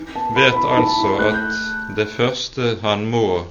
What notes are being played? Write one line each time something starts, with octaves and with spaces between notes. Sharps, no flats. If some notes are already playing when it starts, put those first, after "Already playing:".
Already playing: E3
B3 A5
B3 B5
E4 B5
A5
E3
A5
E4 B5
A3 F#6
G6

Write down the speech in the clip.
vet altså at det første han må